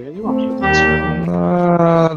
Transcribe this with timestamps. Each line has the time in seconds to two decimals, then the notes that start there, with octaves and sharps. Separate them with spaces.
0.22 A3 C4
0.63 D#2 G3 G4